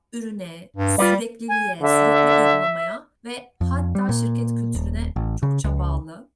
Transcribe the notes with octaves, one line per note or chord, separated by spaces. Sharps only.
G2
G3 F4 B4 D5
G#5
D3 E5
F2
G3
A#2
D#1
A1
C#3
C#2